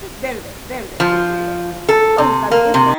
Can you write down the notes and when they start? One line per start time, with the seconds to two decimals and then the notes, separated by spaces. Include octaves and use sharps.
1.00 F3
1.89 A4
2.18 C3
2.51 A#3
2.74 C3